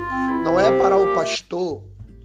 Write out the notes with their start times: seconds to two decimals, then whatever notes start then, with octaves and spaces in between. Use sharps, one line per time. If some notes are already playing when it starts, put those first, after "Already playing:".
Already playing: F4
0.10 C4
0.27 E2 E4
0.44 C3
0.61 C4 G4
0.77 A#2
0.95 A#2
1.11 A3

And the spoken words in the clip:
não é para o pastor,